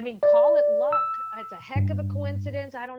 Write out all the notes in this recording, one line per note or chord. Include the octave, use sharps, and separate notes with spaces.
D5
E6
G2